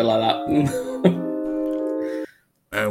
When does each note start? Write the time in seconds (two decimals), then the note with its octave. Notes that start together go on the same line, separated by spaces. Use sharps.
0.21 D#4 G#4 C#5 F5
0.52 C4 E4 G#4
0.84 C4 E4 G#4
1.15 D#4 G4 C5 D#5
1.45 D#4 G4 C5 D#5
1.77 D#4 F#4 A4 C5
2.08 D#4